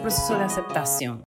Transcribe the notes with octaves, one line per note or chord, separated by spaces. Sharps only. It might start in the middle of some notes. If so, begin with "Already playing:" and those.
Already playing: C#3
B4
E3 G#3 B3 C#5
D#5
C#3 D#5